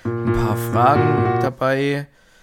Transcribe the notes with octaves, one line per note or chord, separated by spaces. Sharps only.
A#2
A#2
A#2
A#2
A#2 F#4
A#2
F#4